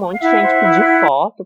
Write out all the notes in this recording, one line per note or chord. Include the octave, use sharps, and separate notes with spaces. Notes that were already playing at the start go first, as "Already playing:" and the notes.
F5
E4 E5 F#5
C5
E4
E4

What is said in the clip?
monte de gente pedir foto